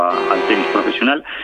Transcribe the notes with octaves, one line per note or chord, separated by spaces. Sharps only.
E2 C#3 F#3 F4 G4